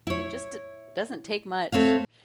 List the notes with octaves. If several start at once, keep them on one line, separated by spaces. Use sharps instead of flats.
E4 C#5
A3 C4 C#5 F5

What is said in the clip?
it just doesn't take much.